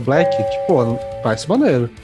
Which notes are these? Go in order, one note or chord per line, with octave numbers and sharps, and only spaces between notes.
C#5 G5